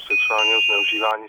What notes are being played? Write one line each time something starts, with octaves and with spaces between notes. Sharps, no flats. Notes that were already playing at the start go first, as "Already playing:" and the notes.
D#7
F7